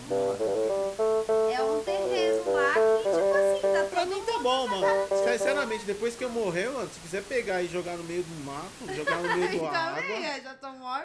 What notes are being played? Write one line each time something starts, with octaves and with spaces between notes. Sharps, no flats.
G2
A2
G2
A2
G3
A3
A3
A3
G3
B2
A2
G2
A3
G3
E3
G3
G3
G3
G3
G3
G3